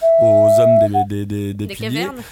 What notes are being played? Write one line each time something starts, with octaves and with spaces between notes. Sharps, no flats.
E5
F#5